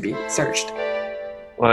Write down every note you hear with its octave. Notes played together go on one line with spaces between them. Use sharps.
A3 E4 A4 C5 E5
G4 B4 D5